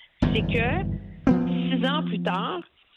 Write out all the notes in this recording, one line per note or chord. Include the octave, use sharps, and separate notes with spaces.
G1 E2 G#2
F3 B3 C4